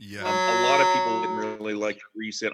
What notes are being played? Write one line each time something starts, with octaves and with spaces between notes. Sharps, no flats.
F#3